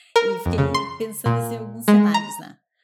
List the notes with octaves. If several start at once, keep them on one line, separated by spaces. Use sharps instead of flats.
A#4
F2
C#3
C6
A#2
G#3
A#5